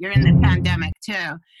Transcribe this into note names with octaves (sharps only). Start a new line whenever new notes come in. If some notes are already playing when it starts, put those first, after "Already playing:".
C3
D#3
F3
C3
F2